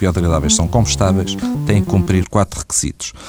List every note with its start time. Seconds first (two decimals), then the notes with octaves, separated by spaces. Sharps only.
0.15 F#2
0.29 C3
0.44 A3
0.58 F2
0.75 C#2
1.07 G3
1.25 G2
1.42 B3
1.55 D3
1.75 F#3
1.87 F3
2.10 G2